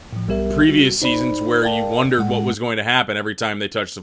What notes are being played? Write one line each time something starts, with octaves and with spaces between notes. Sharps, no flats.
A2 F3
B1 G3 B3 G4 A#4 E5
G3 F#4
D#4 C5 D5 B5
A#4 D5 F5 G5 A5
A2 G#3 F#5